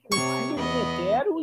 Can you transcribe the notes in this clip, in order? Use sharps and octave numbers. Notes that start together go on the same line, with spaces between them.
C3 C#5 C#6
E2 B3 D#5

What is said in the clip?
com o filho do Netero